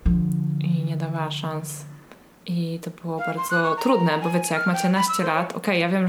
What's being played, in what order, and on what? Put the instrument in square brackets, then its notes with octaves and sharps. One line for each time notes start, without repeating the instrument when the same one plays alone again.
[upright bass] D3 F3
[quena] F5
C6
F#6
C#6
A#5
G#5
F6
G5
B5
E6
C5
C#5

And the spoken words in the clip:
i nie dawała szans i to było bardzo trudne, bo wiecie, jak macie naście lat, okej, okay, ja wiem,